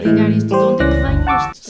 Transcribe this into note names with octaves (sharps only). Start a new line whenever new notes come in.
A2 E3 G#3
G3 G4 C5
C#2 E3 C#4 D5 F#6 A#6
G1 D2
F#5 A5 C#6 D6 E6